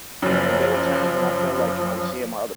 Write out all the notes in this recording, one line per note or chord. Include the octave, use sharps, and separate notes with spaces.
F#1 F#2 F3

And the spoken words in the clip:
And there were times when I felt like, you know, I was seeing my other